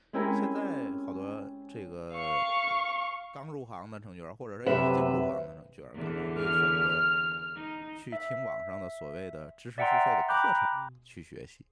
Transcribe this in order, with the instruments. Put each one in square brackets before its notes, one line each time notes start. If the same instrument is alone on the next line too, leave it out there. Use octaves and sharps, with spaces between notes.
[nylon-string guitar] G#3 C4 C#4 E4 G4 A#4
[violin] F5 C#6
[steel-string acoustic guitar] F#2 B4 E5 [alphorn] C3
[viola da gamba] E2 D3
[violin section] F6
[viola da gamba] D#4
[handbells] E5
D5 E5 F#5 G5 A#5 C6
G5 A#5 B5 D6 F#6 G6